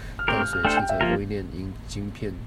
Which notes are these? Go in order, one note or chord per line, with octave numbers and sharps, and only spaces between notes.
F6
A3 C4 G4 A#4 G6
F6
F6
A3 D4 A4 C5 G5
G5
E5
F3 A#3 F4 A#4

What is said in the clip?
但随汽车供应链因晶片